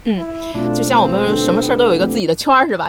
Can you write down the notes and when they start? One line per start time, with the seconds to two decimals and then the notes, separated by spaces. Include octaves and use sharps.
0.18 E4
0.54 B2 A3 C4 D4 F4
0.91 C4
1.27 D3 G3 B3 C4 D4 A4
1.64 B3
2.00 F3 A3 C4 G4